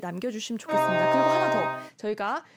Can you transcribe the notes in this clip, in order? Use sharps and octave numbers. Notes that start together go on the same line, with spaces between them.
C3 D#4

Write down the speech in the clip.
남겨주시면 좋겠습니다. 그리고 하나 더 저희가